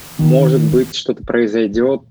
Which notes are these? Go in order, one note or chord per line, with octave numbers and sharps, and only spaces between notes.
D#3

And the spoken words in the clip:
Может быть, что-то произойдет.